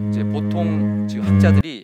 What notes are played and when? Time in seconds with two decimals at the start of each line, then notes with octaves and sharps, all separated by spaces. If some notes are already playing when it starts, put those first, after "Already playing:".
Already playing: G#2
1.23 G2